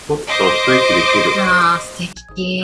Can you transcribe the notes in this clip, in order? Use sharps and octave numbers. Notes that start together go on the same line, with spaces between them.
C5 D#5 D6